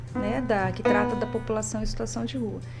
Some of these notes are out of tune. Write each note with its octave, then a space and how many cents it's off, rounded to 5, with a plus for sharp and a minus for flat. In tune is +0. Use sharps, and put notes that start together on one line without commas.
B3 +40
B3 -15